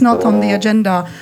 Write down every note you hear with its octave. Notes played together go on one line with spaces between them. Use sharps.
F2
F#2
E3
G#2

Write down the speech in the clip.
not on the agenda